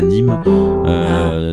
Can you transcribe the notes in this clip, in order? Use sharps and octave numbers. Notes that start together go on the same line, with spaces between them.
G4
E3
E2 G3 C4 G4 A4 A5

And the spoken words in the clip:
Nîmes euh,